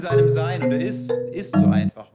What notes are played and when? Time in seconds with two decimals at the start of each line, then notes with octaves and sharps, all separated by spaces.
0.10 B2 D3 G#4
0.62 B3 C5
1.09 A#4 B4
1.53 G2 D#3 F#3 G3 D#4